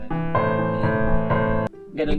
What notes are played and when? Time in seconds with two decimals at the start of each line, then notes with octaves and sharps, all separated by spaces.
0.10 E3
0.35 A2 C5
0.59 E3
0.83 A2
1.07 E3
1.30 A2 C5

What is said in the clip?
yun. Mm. Ganun.